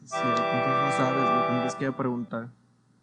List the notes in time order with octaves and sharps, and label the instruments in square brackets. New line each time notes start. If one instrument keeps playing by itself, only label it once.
[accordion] E3 G3 G4 E5 D6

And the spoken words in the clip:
cierto. Entonces no sabes, güey. Tendrás que ir a preguntar.